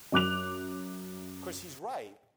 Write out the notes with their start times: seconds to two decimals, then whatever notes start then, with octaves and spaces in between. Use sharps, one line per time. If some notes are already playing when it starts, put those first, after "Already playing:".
0.12 F#2 D6 F#6 F7